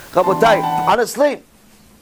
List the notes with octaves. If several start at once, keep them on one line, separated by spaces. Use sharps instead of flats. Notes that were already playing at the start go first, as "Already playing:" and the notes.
E3 B3 D4 A5 C6
G5 B5
F#5 A5
F#5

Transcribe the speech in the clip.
Rabotai, honestly,